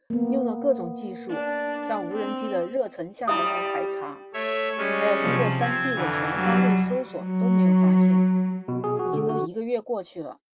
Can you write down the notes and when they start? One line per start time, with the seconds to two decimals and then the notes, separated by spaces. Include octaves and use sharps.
0.10 A#3 B3
1.30 D4
2.12 C4
3.28 G3 E4 E5 D#6
4.34 A3 C#5 E5
4.78 G3 G#3 C#4
5.21 C3 F3
5.60 C4 G#6
5.95 F2 D3 E3
6.35 F#3 G3
7.17 F#3
8.68 B2
8.84 G#4
8.99 F#4
9.13 D3
9.29 F#4